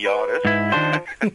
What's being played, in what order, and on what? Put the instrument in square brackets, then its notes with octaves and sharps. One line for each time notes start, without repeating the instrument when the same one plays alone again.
[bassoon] B4
[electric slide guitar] G#2 E4
[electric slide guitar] D#3 D4 C5 [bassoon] F3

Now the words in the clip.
jaar is.